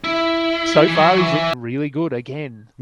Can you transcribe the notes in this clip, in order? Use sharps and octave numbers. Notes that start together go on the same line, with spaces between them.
E4
E3
F#3
E3